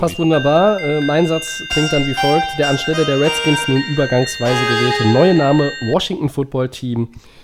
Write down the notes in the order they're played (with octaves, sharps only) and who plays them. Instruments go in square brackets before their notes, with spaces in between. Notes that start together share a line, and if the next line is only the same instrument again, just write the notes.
[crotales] F7
G6
G6
C7
G6
F7
G6
[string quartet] F5 [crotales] G6
[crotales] C7
[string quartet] G5 [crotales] G6
[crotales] G6
[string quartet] F5 [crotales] G6
[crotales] G6
[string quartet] D#5
[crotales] F7
[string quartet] A#4
[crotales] F7
G6
A#6
G6
A#6
[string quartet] G#4 [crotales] F7
[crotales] G6
A#6
G6
A#6
A#6